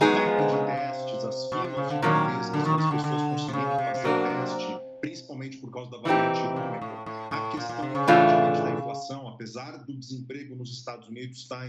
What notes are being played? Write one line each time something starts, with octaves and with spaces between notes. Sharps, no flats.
F#3 G#3 B3 D#4 G#4
F#3
F3
D3
C#3
C3
B2
C3
C#3
D3
A#2 D#3 F#3 A#3 C#4
D3
D#3
D#3
D3
D3
C3
C#3
C3
C3
B2 F#3 A#3 D4 F#4 A#4
C3
E3 G3 C4 D#4 G4
A#2
A2
A2
A2
A#2
A#2
C3
C#3
A2 E3 A3 D4 F4